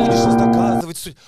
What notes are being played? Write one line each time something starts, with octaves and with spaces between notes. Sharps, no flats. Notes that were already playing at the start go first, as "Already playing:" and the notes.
Already playing: C2 A#3 G5
A#2
A#3
A#3